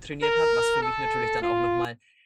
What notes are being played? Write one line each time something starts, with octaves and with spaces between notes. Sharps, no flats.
A#4
A4
F4